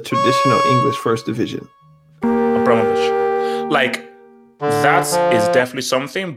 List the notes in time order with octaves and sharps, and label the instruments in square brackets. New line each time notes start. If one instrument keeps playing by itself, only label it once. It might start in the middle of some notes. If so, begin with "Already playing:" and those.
[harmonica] C#5
[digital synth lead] A#3 [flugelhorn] G4 [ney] A#4
[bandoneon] D3
F3